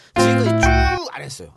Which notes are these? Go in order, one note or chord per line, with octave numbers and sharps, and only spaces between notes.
A2 C4 F4
E4
C2 F#4 G5